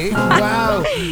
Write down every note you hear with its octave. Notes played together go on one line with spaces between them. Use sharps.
B2 G#3 C4 F6
F6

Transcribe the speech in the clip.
¡Wow!